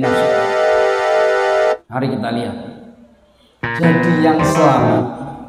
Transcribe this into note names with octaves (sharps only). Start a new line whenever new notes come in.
G4 A4 B4 D#5 F5 F#5
A#2 C#3
A#2 B3
E2 D#3 G3 C5 D5 C6
D#3 C5 E5
G2 A#2 F3 A3 D#4 F#4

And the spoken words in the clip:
nafsu ya. Mari kita lihat. Jadi yang selamat